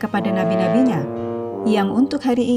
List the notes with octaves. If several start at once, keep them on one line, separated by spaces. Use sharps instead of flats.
A2
A#2
G2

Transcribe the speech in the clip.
kepada nabi-nabinya, yang untuk hari